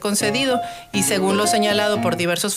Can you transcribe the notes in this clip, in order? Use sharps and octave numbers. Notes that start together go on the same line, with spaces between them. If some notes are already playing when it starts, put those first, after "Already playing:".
C#3
F5
C#3
D3
C5
F4
E5
A#2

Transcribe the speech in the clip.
concedido. Y según lo señalado por diversos